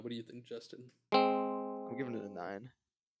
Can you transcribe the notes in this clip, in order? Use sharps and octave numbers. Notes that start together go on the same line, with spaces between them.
G#3 C4